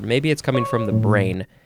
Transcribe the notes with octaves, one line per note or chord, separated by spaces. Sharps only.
C#5
A2